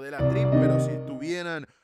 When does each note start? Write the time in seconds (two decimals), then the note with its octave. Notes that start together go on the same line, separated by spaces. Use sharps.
0.18 C2 D5
0.45 D5
0.52 C3 D#3 D#5